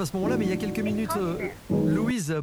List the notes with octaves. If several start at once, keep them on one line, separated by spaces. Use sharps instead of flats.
G#2 E3 A3 D4 F#4
F#2 D#3 G#3 B3 D#4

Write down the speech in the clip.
à ce moment-là, mais il y a quelques minutes, euh, Louise